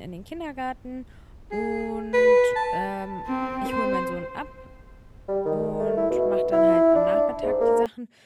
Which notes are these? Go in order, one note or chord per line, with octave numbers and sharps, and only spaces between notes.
G#4
B4
A5
C4
C5
G3
D#3
A3
E4
B2
E4
D4
G#2
A#3